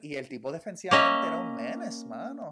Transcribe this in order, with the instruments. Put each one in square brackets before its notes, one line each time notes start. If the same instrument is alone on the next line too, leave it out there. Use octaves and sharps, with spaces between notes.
[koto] A#3 C#4 D#5 E5